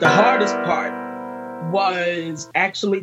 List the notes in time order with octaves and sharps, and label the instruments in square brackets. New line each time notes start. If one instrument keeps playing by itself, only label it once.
[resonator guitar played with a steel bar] G3 B3 [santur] E4 A#4 C5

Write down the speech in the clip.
the hardest part was actually